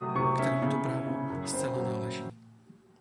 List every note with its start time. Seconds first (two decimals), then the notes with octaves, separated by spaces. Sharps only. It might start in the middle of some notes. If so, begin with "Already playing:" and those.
Already playing: C3 F#3 A3 D#6
0.15 C3 C#6
0.38 C#4 E5
0.62 C#3
0.85 E4
1.07 C#3
1.30 F#2
1.53 C4
1.76 F#3